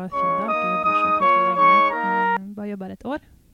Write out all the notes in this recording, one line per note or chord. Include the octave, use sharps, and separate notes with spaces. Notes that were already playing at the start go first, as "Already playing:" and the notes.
G#3 C#4 F4 C#5 C#6
A#3 D#4 D#5 D#6
G#3 D#4 D#5 D#6
A#3 F4 C#5 C#6
G#3 D#4 C#5 C#6
A#3 D#4 A#4 A#5